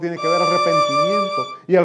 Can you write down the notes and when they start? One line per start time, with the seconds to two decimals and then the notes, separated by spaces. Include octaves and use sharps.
0.20 D5 D6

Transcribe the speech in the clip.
tiene que haber arrepentimiento. Y el